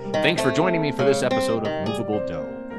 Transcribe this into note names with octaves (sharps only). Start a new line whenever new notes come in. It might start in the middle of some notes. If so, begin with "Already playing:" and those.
D#3
A3
C#3
C4
D#3
G#4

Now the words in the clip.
Thanks for joining me for this episode of Moveable Do.